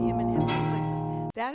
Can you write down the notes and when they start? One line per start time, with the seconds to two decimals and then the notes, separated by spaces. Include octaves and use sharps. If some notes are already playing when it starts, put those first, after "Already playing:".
Already playing: A#1 A#2 F3
0.35 D#3